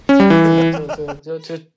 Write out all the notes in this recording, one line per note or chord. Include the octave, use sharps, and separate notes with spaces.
C#4
G3
E3